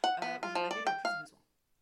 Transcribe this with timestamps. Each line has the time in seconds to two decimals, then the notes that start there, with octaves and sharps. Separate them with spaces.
0.04 F#5
0.22 B3
0.43 F4
0.55 F3
0.71 D5
0.87 G5
1.05 F5